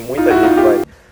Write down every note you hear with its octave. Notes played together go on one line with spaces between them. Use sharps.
D#4 F4
E4 F#4
D#4 F4
F4 G4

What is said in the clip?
muita gente vai,